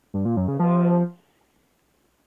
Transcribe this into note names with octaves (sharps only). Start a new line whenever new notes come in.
G2
A#2
F#2
C#3
F3